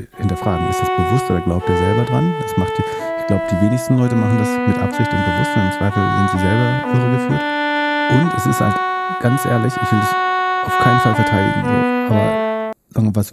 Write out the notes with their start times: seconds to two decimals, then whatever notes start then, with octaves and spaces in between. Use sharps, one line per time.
0.19 F#4
1.62 A4
2.09 A4
3.05 E4
4.00 B3
4.95 D4
5.91 F#4
6.39 D4
6.87 B3
7.34 D4
8.30 F#4
9.25 F#4
9.73 F#4
10.68 F#4
11.16 D4
11.64 B3
12.12 A3